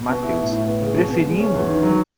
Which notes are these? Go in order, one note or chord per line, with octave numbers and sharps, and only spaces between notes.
B2
E4
A2
A2
B3
C#3
B2
B2
G#3
C#4
E2
D#3
F#3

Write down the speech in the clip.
Mateus, preferindo